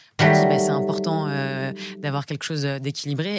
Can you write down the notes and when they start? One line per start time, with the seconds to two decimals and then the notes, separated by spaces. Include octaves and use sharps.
0.19 D#3 F#3 G3 A3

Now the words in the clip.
pour qui bah, c'est important euh, d'avoir quelque chose d'équilibré.